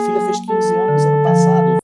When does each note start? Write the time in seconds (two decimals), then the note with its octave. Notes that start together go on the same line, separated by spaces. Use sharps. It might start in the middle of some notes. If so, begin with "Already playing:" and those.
Already playing: A#3 G#4
0.10 F#3
0.49 F#3 A4
0.88 D3
1.27 F3